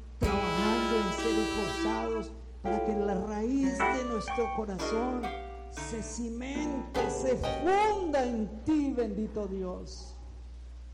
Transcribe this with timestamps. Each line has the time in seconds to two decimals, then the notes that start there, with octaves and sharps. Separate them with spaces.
0.23 G3 G#3 E4 G#4
0.57 F4
1.18 E4 G4
2.65 E4 F4 G4 A4 C#5 F5
3.63 F#3
3.80 E4 F#4 G4 A4 F#5
3.95 D5
4.28 G5 C#6
4.79 D4 E4 F#4 G#4 A#4 D#5
5.23 G4 F5 F#5
5.77 D3 A3 D#4
6.55 F2 A#2
6.94 D#2 A2 C#3 G3 B3 C#4 D4 G#5
7.43 C#4 F#4 D#5 G5